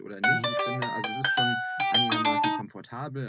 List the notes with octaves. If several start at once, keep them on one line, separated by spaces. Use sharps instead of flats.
F#5
D5
G4
A#5
G5
G6
F#5
G4
G5
D#4
D4
D#4